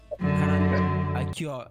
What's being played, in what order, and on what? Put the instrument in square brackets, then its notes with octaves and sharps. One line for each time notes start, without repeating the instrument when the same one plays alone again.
[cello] F#2 D3